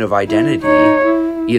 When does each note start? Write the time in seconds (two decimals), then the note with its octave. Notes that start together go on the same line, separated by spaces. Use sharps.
0.28 E4
0.61 D#4 C#5
1.05 E4